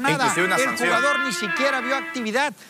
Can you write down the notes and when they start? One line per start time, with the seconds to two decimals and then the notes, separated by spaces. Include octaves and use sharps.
0.20 E4
0.27 D4
0.34 E4
0.79 E4
0.84 F4
1.47 E4
1.56 D4
1.64 E4
1.80 E4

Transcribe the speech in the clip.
nada. El jugador ni siquiera vio actividad.